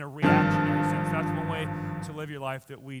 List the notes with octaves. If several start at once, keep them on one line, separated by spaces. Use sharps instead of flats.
G#1 G2 F3 A5 F6